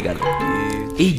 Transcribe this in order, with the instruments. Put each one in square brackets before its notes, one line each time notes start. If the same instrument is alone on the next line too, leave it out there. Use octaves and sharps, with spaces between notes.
[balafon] D3 B4 G#5 [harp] C6
[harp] C4 C#4 A4